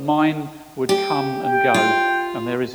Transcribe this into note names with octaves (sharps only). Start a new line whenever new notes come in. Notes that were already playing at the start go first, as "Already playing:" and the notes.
G4
G5
F4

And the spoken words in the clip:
mine would come and go. And there is